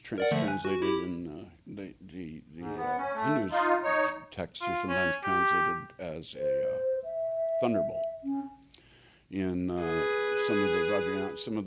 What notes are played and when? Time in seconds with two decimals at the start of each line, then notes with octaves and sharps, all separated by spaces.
0.18 A#4 D5 F#5
0.31 D3 F3 A3
0.48 G#5 F#6
0.65 F#4
0.82 E4 G4
2.59 G#2
2.76 B3
2.97 C#4
3.14 A3
3.51 D#4 F4
3.83 D#4 C#5
4.61 F4
4.89 C#4
5.24 G4
6.35 C5
7.04 E5
8.24 C#4
9.81 G#4 B4